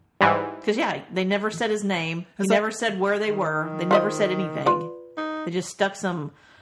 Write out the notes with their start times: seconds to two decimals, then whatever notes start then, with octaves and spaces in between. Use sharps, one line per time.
0.21 G#2 E3 G3
3.27 D#3
3.91 F4 C5 D#5
4.66 F4 B4 D5
5.18 D#4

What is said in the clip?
Because yeah, they never said his name. They It's like- never said where they were. They never said anything. They just stuck some